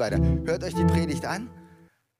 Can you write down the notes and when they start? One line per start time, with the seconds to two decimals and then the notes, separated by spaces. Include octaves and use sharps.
0.10 D2 C3 E3
0.74 F2 E3 A4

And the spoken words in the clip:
weiter. Hört euch die Predigt an